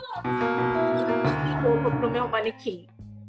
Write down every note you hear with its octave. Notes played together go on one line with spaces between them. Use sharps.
B2
A#3
B2
E4
B2
A#3
D2
D3
C#4
A#3
D2
D3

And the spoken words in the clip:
anos. Porque eu não tinha roupa para o meu manequim.